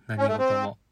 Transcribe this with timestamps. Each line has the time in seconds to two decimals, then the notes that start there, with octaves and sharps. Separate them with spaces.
0.18 C#4
0.28 A3
0.38 C4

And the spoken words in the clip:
何事も。